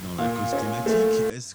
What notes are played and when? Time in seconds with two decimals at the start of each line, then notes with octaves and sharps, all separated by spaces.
0.18 A#2
0.53 C#4
0.86 A3